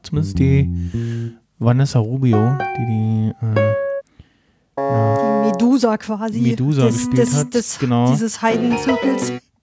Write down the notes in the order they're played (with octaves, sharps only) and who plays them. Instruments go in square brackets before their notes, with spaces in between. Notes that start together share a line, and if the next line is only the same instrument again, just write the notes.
[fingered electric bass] G2
F2
A#2
[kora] F#4
G5
C#5
[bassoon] C#3
[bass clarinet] B3
[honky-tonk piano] B2 F3 A3
D2 A#4 A#5 D#7
A#4 B4 E5 B6 F#7
G3 B3 C4 A4
B2